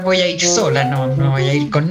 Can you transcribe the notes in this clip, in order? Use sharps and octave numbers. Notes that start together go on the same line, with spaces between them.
C#5
F3
A#4
F#5
C5
E3
F#4
D4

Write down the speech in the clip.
voy a ir sola, no, no voy a ir con